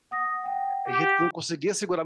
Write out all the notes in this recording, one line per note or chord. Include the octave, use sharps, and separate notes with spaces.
F#5 D#6 A#6
F#5 G5
G4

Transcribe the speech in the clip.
A gente não conseguia segurar.